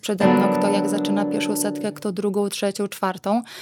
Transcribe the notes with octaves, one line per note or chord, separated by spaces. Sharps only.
D3 F#3 G3 A#3 B3 D4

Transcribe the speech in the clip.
przede mną, kto jak zaczyna pierwszą setkę, kto drugą, trzecią, czwartą,